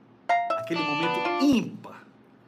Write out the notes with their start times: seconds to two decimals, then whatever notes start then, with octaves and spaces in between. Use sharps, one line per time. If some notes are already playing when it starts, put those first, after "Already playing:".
0.29 F5 A#5
0.50 E5
0.76 D4
1.03 B3
1.25 F4